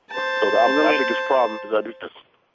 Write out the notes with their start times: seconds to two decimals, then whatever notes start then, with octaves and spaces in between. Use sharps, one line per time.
0.10 C5 A5